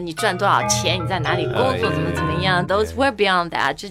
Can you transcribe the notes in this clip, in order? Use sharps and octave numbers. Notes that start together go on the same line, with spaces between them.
B2 F5 F#6
E2 A#2 G#3 D#5
C3
F4 F#4 G#4 D#5 F#5 G5
D#3 C4 D4 G#4 D6
F#2 D3 F3 C6